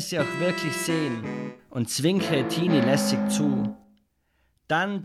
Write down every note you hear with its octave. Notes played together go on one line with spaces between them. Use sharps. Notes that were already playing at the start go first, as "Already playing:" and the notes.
F3 G3 E4 F4
E3 C4 F4
B2 D3 G#3 B3
E3 A3 C4 E4 F4
G#3 C4 G#4 C#5 G5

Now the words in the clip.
sie auch wirklich sehen und zwinkere Tini lässig zu. Dann